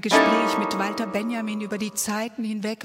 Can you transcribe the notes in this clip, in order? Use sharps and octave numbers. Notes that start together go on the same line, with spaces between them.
G3 A#3 C#4 D#4 E4 A4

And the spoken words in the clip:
Gespräch mit Walter Benjamin über die Zeiten hinweg,